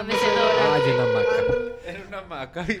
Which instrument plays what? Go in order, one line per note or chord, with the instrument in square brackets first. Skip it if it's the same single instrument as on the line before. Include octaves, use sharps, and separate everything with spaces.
[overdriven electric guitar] A#4 B4